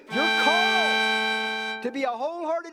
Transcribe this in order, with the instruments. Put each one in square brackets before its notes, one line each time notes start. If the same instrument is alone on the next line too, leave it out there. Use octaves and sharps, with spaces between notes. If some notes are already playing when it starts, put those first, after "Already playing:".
[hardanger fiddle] A3 G5